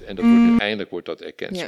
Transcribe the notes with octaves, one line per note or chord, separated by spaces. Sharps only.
A#3